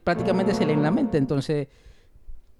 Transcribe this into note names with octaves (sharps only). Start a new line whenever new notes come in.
B2 F#3 A3 A#3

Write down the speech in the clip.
prácticamente se lee en la mente. Entonces,